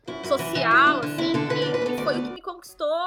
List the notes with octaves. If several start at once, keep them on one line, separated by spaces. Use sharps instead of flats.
F#2 E4
F#2
E3
E3
F#2
D4
D3 D4
E2 E4
D3 A4
D3 B4
E2 D5
B4
B3 A4
D2 D5
B3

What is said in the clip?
social, assim, que, que foi o que me conquistou